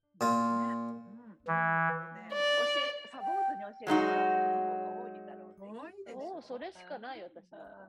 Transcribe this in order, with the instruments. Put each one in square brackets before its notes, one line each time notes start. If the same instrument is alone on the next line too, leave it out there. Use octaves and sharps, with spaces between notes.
[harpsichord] A#2 F4
[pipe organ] E3
[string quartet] D5
[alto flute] G5
[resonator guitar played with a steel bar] F#3 G#3 D#4 F#4